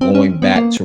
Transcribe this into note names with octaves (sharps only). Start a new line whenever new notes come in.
C4
C#4
B3
A#3